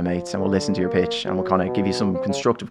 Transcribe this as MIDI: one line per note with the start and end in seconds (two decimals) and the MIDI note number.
0.05 0.36 53
0.38 0.82 50
0.83 1.16 58
1.26 1.62 54
1.67 2.10 47
2.15 2.24 60
2.29 2.39 49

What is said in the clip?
mates, and we'll listen to your pitch, and we'll kind of give you some constructive